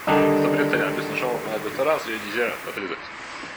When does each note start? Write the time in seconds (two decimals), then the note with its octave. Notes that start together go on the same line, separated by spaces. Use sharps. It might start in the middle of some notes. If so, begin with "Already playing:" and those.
0.07 D3 D#3 G3 D4 D#4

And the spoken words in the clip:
Запрет таре. Написано, шомар банаги царас, ее нельзя отрезать.